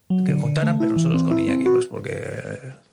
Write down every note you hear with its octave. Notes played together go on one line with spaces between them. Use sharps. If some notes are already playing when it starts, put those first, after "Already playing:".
F#3
D3
D3
A3
E4
E3
C4
E4
C4
F#4